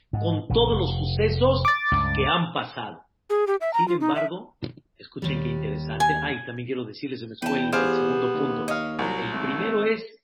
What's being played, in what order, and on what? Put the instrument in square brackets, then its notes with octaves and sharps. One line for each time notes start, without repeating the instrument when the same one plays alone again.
[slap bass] G#2
A#1 C#3
F1
[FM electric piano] D6 A6
[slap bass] C#2 G2
[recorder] G#4
G4
E5
A#5
F4
D#4
E5
[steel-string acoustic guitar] D#2 G3
[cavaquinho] G#5
[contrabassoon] E2 [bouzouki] B4 A5 [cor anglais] G5
[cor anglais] B3 [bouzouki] G4 [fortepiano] G#4 C5 F5
[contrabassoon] D#2
[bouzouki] C#5 [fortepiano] D#5 F5
[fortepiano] C2 F#3
[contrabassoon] G#1 [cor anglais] A3